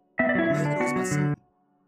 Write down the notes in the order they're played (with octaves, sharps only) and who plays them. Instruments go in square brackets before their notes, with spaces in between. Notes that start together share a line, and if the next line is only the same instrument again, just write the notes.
[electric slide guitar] B3 E5
D5
F#3 E4 E5
D3
D4
B3 F#4 F#5
F#3
D3